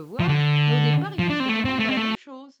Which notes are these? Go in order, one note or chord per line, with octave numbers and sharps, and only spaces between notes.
F3
D3
F3
D4
C4
A3
C4
A3
C4
A3